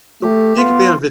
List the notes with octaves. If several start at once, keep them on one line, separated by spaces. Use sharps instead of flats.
A3 G4
B3 F4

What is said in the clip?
Então, o que que tem a ver?